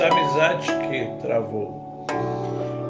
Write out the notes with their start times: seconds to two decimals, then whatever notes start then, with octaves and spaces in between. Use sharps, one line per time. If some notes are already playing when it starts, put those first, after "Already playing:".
0.11 B5
0.68 E4
2.09 D3